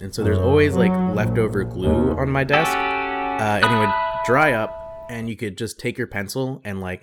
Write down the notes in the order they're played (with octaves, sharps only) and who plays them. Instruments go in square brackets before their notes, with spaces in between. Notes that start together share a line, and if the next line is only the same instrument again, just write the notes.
[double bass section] F#2
F#3
A#1
D#2
[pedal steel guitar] C#4 F#4 G4 A4
E5 A5 B5 D#6 F#6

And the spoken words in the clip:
And so there's always like leftover glue on my desk, uh, and it would dry up, and you could just take your pencil and like